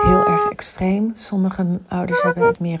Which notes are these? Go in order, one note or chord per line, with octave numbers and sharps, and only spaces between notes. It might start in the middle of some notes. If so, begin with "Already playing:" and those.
Already playing: G#4
B4
D5
B4
A#4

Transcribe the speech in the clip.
heel erg extreem, sommige ouders hebben het meer